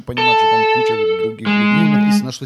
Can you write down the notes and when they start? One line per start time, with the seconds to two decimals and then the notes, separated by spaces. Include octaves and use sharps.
0.18 A4
1.46 G#3